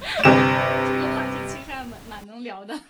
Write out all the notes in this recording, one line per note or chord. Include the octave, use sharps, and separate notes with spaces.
G1 C3 E7